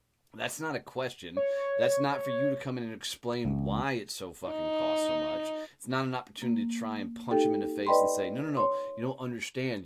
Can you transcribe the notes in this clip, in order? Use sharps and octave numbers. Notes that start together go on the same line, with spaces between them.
C#5
C#2
D#4
A#3
D#4 G4 A4 G5
B4 D5 D#5 G5 B5 C6
C#5 C6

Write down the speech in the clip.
that's not a question. That's not for you to come in and explain why it so fucking costs so much. It's not an opportunity to try and punch them in the face and say, no, no, no, you don't understand.